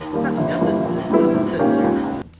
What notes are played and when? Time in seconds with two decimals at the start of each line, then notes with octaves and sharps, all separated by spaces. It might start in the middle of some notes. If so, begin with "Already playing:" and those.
Already playing: D#2
0.13 D#3 G3 A#3
0.37 G1
0.61 G2 E3 G3 A#3
0.85 A#1
1.10 G#2 G3 B3 E4
1.34 G#2
1.59 D#3 A#3 C#4 G4
1.84 C#2